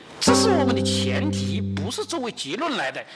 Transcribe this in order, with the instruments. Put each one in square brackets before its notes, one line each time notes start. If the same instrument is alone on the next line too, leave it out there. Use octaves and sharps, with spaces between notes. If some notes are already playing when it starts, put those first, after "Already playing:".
[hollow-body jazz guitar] G2 C4 C#5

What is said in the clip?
这是我们的前提，不是作为结论来的。